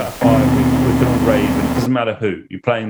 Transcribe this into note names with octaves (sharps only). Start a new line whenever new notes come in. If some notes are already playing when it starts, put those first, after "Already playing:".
D#2 B2 C4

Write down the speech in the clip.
out of five we we can all rave, and it doesn't matter who you're playing